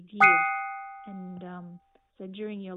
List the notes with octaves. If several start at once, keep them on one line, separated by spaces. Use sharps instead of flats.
G5 D#6 F#6 C7 C#7 D#7